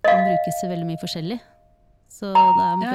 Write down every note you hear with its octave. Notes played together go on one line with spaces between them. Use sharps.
D#5 F5
A#5